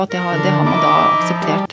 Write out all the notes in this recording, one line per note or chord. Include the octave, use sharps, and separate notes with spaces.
A#4
D3
D#4 E4 D6
F3
G3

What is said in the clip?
og at det har, det har man da akseptert.